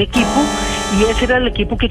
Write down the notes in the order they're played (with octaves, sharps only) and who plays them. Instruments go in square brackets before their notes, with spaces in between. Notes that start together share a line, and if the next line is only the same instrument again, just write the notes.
[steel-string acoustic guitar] D2 G2 G#3 [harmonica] C#4 G4 A4